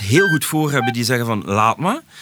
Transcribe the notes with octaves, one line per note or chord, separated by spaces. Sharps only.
G6
G5